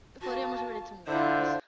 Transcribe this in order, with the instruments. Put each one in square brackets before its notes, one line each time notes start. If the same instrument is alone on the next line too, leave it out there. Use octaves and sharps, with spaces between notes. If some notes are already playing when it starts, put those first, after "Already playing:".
[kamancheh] A#3 A5 [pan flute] F#4
[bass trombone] D3 [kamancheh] E4 F4 [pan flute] C5